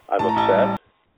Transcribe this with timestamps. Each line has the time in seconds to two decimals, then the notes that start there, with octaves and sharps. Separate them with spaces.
0.19 A2 A5
0.29 A#5
0.36 A1 A5
0.53 G3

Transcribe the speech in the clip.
I'm upset,